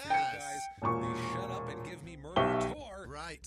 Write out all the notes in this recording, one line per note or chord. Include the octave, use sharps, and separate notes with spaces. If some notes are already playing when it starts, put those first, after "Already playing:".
G5 C#7
E1 A#2 C#6
B1 G4 E5 G5 C#6 G7